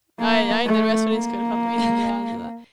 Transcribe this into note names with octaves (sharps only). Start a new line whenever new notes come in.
A#3
A3
A#3